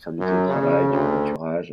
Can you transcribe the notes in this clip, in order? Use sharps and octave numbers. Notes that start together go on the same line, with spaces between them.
F#2
C#3
D2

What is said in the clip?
faire du télétravail, du covoiturage,